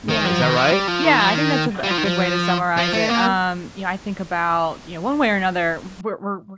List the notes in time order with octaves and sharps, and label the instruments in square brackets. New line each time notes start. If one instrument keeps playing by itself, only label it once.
[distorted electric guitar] D#3
F3
D#3
F3
G3
F3
D#3
F3
D#3
G3
F3
D#3
F3
F3
A3
A#3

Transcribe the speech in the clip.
Laura, is that right? Yeah, I think that's a, a good way to summarize it. Um, you know, I think about you know one way or another, we're we're we're,